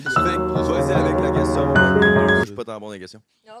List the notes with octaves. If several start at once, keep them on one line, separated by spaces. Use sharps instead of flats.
F#6
D#2 E6
F#3
D#2
C#3
D#2
F#3
D#2
C#3
F#2 F#6
G#3
G#6
F#2
G#6